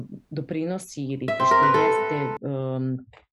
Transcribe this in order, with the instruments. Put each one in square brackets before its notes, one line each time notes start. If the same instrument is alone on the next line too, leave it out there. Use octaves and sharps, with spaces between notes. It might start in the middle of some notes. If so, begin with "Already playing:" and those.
[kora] E5
C4
A#4
B4
A4